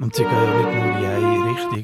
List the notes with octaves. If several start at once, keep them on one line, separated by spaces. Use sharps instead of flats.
F#3 B3 D4 A#4
F#4
F4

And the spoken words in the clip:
Und sie gehen ja nicht nur in eine Richtung.